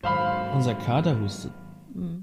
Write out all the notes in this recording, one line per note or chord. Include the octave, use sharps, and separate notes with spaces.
G#2 D#3 F#3 C5 F5 B5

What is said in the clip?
Unser Kater hustet. Mhm.